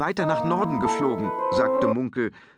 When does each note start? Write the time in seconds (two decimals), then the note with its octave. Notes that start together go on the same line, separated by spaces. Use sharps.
0.18 D#4
0.32 A#3
0.59 E4
0.83 A4
1.01 E5
1.24 B4
1.38 C5
1.51 C4
1.74 C#4